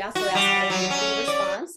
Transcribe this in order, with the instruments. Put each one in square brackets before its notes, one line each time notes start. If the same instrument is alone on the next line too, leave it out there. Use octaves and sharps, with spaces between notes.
[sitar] F#4
G3
F#3
C#4
D5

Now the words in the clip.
also ask a free response